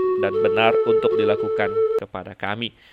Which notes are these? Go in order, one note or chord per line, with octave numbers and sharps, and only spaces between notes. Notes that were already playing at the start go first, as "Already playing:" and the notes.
Already playing: F#4
A4
F#4
A4
A4